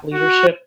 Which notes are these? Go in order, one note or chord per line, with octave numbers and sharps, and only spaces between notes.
F#4